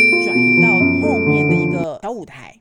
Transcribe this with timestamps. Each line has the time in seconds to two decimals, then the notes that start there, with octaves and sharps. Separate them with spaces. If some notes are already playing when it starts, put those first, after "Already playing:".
Already playing: B2 A3 G#4 D7
0.12 F4
0.35 B2
0.57 F3
0.80 F#2
1.03 A3
1.26 D3
1.49 F3